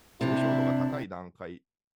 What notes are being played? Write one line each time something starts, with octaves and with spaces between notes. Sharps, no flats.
C3 D4 E4